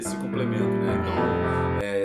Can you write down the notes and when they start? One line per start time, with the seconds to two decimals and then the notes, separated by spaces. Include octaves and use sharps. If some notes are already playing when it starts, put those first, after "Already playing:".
0.05 C2
0.33 A#2
0.60 G3
0.88 F1
1.17 F2
1.44 C3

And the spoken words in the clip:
se complementam, né? Então, é.